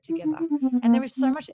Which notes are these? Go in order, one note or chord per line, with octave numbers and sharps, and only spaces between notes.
E4
D#4
E4
D4
C4
B3
A#3
C4